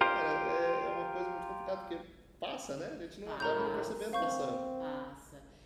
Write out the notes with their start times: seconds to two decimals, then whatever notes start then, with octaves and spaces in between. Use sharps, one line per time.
0.01 F4 G4 A#4 C5
3.40 A2 A#4 A#5 G6
4.13 C4 F5 C#6 G6